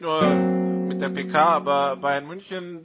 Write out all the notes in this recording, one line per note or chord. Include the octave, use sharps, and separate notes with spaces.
F#3 A#3 C4